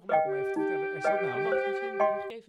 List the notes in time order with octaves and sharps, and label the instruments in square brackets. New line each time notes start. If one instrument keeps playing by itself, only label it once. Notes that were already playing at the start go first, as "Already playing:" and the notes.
[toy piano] B4 D#5 G5
[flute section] G4
[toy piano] D#4 [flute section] G4
[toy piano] B4 D#5 G5
C5
D#5 G5 C6